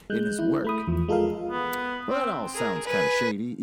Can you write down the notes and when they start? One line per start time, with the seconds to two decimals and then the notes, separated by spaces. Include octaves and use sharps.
0.10 G#3 F#6 G6
0.39 E4
0.64 A3 B5 D#6
0.87 E2 F3
1.08 G#3 F4 A4 A#4 F5
1.49 B3
2.10 C4
2.54 G#4 A#4
2.85 B4 G#5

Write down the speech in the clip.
in his work. Well, that all sounds kind of shady.